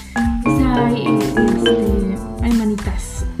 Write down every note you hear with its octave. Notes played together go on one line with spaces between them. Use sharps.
A#3
C#3 D#4
C#3 A#4
C3 D#4
A#2 A#3
A#2
A2 A#4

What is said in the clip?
Pues ay, eh, este, ay, manitas.